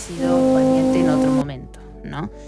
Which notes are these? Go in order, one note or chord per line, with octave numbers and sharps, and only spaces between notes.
G#2 D#3 C4